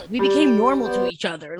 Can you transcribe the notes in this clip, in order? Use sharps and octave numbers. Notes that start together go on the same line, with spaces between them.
G3
G5
B3 C5 D5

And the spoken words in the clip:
Like, we became normal to each other.